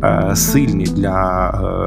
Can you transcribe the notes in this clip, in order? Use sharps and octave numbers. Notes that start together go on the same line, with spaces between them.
E3
A3
A3
E3
B3